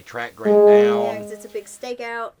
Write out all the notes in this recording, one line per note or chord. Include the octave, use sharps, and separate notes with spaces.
G#3